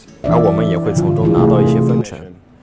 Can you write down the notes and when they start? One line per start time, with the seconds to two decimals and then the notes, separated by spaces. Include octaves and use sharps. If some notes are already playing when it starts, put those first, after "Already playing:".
0.24 E3 D4 D5 E5
0.96 D3 F3 F4
1.22 E3 E4 F4 G#4
1.37 C3 A3 D4 G#4